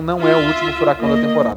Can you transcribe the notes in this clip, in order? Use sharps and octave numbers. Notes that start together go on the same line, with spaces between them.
F4 E5
A#3 D#5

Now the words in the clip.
não é o último furacão da temporada.